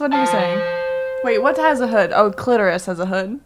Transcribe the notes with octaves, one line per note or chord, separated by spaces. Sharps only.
C5 A5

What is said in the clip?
What are you saying? Wait, what has a hood? Oh, clitoris has a hood.